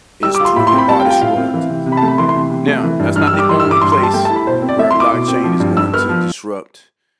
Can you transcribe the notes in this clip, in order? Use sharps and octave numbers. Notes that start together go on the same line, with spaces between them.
G3 E6
D6
F4 C6
A2 B5
C6
C4
B5
G3 A5
G5
F4
G5
A2 F5
C4
E3
C3
C3
B5
A5
A3
B5
E3 C6
C6
C3
C3
A3
E3
G2
G2 F6
E6
G3
D6
E3 C6
E6
G2
D6
G2 C6
C6
G3
A5
A3 G5
A5
E4
B5
B2 C5
C4
D5
A3 E5
C6
E4
D6
B2
C4
F3
G2
G2 E6
B3 F6
F3